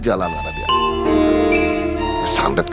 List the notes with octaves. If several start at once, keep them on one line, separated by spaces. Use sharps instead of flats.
A5
A#3 F4 G4 C6 F#7
G#3 D#4 A4
D7 E7
A2 A#5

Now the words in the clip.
jalan kata dia. Ya, sandet